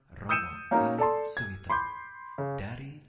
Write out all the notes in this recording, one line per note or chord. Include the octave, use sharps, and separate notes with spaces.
D#6 E6 G6 C#7 D#7 E7
A#3 C#4 D#4 F#4 A#4
A4 D5 A5 C6
G#6
B5 C6 D6 G6
C#3